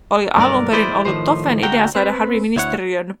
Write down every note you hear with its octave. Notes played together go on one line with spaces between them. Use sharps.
B1 G2 D3 A#4 D5
E3 G#3 E4 B4 C5 D5
A2 D#3 F3 C5
D2 D3 A3 F#4 G5 A#5
C4 B4
D2 E4 C#5 F#5